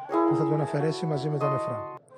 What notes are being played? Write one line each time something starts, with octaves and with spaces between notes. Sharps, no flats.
E4 G#4 A#4 C#5
A5
F#4
D#5 A5 C6 C#6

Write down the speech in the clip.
που θα τον αφαιρέσει μαζί με τα νεφρά.